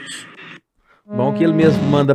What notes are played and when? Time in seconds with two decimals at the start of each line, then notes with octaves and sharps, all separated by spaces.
1.08 G#3
1.61 D2 G#2 F#3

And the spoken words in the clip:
isso. Bom que ele mesmo manda